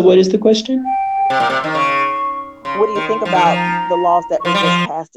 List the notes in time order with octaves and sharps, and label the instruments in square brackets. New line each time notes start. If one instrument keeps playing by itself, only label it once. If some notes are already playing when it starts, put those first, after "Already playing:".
[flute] G5
[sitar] C3
A#2
C3
D#3
[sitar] C#3 [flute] C#6
[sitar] C#3 [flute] C6
[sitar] D#3
F3
D#3
[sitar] F3 [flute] G#5
[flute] A#5
C#6
[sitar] F3 [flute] C6
[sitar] G3
F3